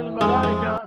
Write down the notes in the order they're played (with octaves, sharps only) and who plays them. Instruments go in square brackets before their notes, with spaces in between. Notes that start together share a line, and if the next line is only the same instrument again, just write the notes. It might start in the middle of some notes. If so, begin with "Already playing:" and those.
Already playing: [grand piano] E3
[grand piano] F2 [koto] G#3
[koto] G#3